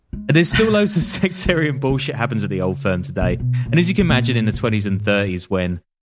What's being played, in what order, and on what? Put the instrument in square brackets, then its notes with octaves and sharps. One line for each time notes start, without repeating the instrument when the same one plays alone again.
[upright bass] G#3
F#3
G#3
F#3
C#3
C#3
B2
A#2
B2
A#2
B2
A#2
G#2